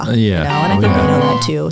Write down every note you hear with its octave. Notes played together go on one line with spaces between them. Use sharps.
F#2 G4 A#5
G2 G#3 B3 C4 C#5
A#2 C6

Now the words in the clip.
yeah. You know, and I Oh, think yeah. they know that too.